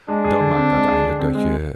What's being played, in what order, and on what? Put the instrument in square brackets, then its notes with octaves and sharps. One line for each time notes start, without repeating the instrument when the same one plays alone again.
[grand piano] G#3 [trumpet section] D4
[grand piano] G#4
D3
C4
G#3
G#4
D3
C4
G#3